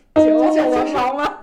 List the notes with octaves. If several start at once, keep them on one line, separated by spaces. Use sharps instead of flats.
D#4